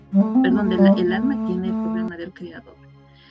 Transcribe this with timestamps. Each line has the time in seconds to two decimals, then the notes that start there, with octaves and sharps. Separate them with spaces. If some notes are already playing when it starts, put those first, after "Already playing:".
0.12 G3
0.20 A3
0.34 C4
0.49 A3
0.64 A3
0.78 G3
0.92 A3
1.06 A3
1.63 A3